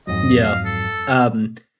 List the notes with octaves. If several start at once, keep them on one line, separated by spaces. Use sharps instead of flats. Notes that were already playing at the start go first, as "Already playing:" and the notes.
F2 G#2 F#3 D#5
F5
A4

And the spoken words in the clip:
yeah. Um,